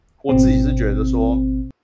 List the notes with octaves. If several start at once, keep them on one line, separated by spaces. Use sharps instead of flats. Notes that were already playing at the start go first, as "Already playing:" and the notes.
G#1 B2 C4